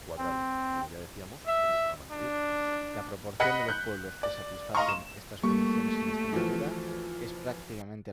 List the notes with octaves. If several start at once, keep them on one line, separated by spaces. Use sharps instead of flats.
C4
E5
D4
D#5 F#5 B5 F#6 B6 C#7
F#6 G6
D5
D#5 F5 A#5 C6 C#6
E7
G3 A3 A#3 G4 C#6
E3 F3 F#4